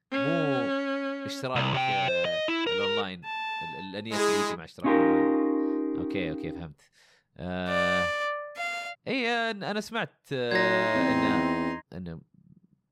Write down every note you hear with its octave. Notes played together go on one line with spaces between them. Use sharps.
C#4
C2
C3 G5
C5
D#5
E4
A#4
A5
G#3 E4 G#4
C#4 D#4 F4 G4 A#4
D5
F5
F#3 D#4 C6 G#6 A#6
E2 C4